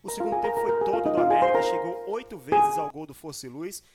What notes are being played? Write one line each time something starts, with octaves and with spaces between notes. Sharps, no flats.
A#4 A#5
F4 F5
G#4 G#5
A#4 A#5
A#4 A#5
A#4 A#5
G#4 G#5
F4 F5
D#4 D#5
F4 F5
G#4 G#5
C5 C6
A#4 A#5
G#4 G#5